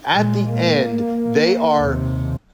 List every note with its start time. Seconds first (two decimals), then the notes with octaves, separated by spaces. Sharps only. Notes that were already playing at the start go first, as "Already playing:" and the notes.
0.10 A#2 G#3
0.52 A#3
1.79 D#2 C3